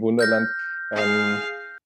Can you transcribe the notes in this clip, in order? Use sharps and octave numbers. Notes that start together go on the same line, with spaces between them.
F6 G6 A#6
G#4 F5